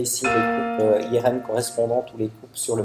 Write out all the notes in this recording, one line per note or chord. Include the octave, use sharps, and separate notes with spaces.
A#3 F5 E6 A6 D#7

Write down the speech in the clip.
ici les coupes IRM correspondantes ou les coupes sur le